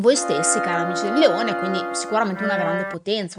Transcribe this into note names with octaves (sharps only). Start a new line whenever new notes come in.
C#4 D4 F4 B4 D#5 F5
G3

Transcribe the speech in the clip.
voi stessi, cari amici del leone, quindi sicuramente una grande potenza,